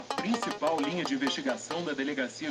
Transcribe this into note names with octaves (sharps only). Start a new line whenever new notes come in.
C#4
C4
A#3
G3
G#3
G3
A#3
G#3
G3
F3
G3
F3